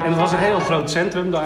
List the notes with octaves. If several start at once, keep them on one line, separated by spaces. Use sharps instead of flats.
E3
G#4
F#3
C#5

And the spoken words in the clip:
En het was een heel groot centrum daar.